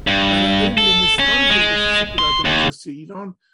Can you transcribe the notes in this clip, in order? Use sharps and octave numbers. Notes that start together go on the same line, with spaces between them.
G2
A4
C#4
G#3
C6
D#2